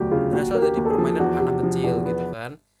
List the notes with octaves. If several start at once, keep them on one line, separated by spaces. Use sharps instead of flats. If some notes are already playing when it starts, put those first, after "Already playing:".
Already playing: E1 D2 F#3 F#4 G4
C#3 F4
D#2 F#4
A#3
G4
D#2
A4
G#4
F3
E2 F#4
C3
F3
E2
B3